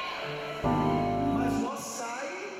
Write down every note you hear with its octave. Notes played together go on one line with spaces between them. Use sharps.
G#1 D#2 B2 G3 B3 D4 F4
C#4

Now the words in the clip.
Mas Ló sai